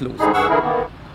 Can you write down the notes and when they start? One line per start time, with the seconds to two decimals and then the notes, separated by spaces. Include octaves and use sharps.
0.19 G#2 D3 G3 D#4 G#4
0.34 G2 G#4 F#5 C#6 E6
0.49 D3 E3 A3 E4 G#4 A#4
0.62 D#3 A#3 B3